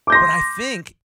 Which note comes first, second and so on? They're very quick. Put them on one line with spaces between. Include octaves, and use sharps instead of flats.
D6 G6 A#6 C6